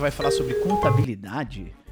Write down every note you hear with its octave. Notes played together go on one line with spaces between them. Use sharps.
G4 A#4
G#4
G#5
A2 C3